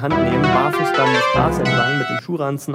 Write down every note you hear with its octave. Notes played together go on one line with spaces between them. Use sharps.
E2 B2 G3 B3 E4
E4
F#4
F4
F4 G4
A4 B4
C#5
C5 D5
C2 C3 F3 G#3 B3
E5 F#5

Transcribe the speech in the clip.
Hand nehmen, barfuß dann die Straße entlang mit dem Schuhranzen